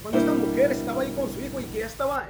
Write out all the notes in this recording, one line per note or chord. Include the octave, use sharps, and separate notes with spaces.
B2 G3 A#3 D4 E4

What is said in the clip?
cuando esta mujer estaba ahí con su hijo y que ya estaba,